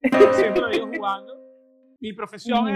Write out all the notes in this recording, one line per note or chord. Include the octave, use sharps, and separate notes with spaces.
C4 D#5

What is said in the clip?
siempre lo digo jugando, mi profesión Ujú.